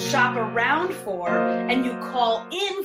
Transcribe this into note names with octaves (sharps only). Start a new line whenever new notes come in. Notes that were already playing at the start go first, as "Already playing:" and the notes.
Already playing: C3 F#3 A#3
F#3 A#3 F4 C5 D#5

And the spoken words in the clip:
shop around for and you call in